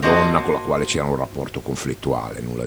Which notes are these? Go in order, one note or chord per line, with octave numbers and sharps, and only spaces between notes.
A#3 C4 F#4 D#5 A5